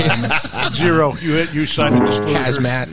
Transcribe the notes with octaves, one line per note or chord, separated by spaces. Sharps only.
A2
B2
G#2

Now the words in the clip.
environments. Zero. You hit, you signed a disclosure. Hazmat.